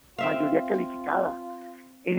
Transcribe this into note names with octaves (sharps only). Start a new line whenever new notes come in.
C4 F4 E5 F5